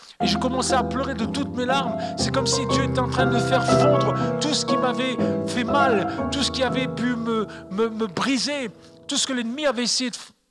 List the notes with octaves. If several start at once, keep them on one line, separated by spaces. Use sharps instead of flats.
E2 E3 G#3 C4 F4 F5
F5
G4 G5
E2 E3 G#3 C4 F4 F5
G2 F3 G#3 C4
G2 F3 G#3 C4 F5
E5
F5
E2 C3 G3 C4 G4 G5
A#4 A#5
C5 C6
E2 C3 G3 C4 C#5 C#6
C3 E3 G3 C4 F5 F6
F5 F6
F5 F6
C3 E3 G3 C4 E5 E6
E5 E6
C#5 C#6
C#5 C#6
E3 A#3 E4
E3 A#3 E4 C#5 C#6
G#2 E3 G3 C#4 E4
G#2 E3 G3 C#4 E4 E5 E6
F5 F6
G5 G6
F5 F6
E2 C#3 E3 A#3 E4 C#5 C#6
E2 C#3 E3 A#3 E4 E5 E6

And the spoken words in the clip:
et je commençais à pleurer de toutes mes larmes. C'est comme si Dieu était en train de faire fondre tout ce qui m'avait fait mal, tout ce qui avait pu me, me, me briser, tout ce que l'ennemi avait essayé de